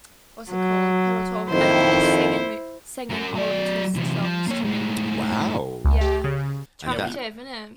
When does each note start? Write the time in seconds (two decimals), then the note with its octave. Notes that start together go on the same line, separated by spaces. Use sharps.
0.51 F#3
1.50 F2 D#3 E4 C5
3.10 F#4 A#4
3.34 F#3 D5
3.94 E2 C3
4.21 F3
4.48 A#3 C#5
4.65 A2 G#3
5.85 C#2
6.01 G4
6.24 C#3